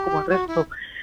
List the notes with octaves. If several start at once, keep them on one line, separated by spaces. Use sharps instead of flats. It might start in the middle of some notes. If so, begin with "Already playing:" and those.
Already playing: G4
F#4
E4